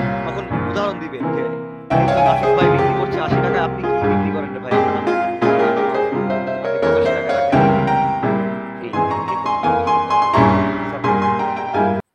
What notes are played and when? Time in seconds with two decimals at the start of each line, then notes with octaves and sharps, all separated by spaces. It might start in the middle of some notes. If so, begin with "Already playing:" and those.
Already playing: C2 A#2 G3 C4 F4 C#5 F5
0.50 A#1 A#2 F3
1.20 C3 E3 A#3
1.90 C2 C3 E3 E5 G5
2.08 C#5 F5
2.17 G#5
2.26 E5 G5
2.43 G#4 C5
2.60 C#2 C3 F3 F4 G#4
2.78 G4
2.96 G4
3.14 F4
3.31 C2 C3 F3 A#3 G4
3.49 G4
3.83 F4 G#4
4.01 A#1 G#2 G3
4.71 A#2 G#3 C4 G4
5.07 F4
5.41 A#2 G#3 C#4 E4 F4 G#4
5.59 G4 A#4
5.77 G4 A#4
5.94 G#4 C5
6.12 C3 G3 C4 F4
6.30 C5 E5
6.47 C5 E5
6.64 A#4 C#5
6.82 F2 E3 A#3 A#4 C#5
7.06 C5 E5
7.29 C#5 F5
7.52 C#2 C3 E3 G3 A#3 E5 G5
7.87 G5 A#5
8.22 A#2 G3 C4 E4
8.93 G#2 E3 G#3 C4 G#5 C6
9.10 A#5 C#6
9.28 A#5 C#6
9.46 G#5 C6
9.63 F2 E3 A#3 F5 G#5
9.87 G#5 C6
10.10 G#5 C6
10.22 C6
10.34 A#1 A#2 G3 C#4 E4 A#5 C#6
11.04 A#2 G3 A#3 G#5 C6
11.22 G#5 C6
11.39 G5 A#5
11.56 G5 A#5
11.69 G5
11.74 G#2 G3 A#3 E4 F5 G#5